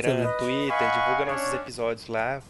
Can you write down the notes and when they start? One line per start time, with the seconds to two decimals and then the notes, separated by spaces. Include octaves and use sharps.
0.23 B4 D#5
0.70 D#5 F5 F#5 G#5 B5 C#6
1.26 C#4 D4 C#5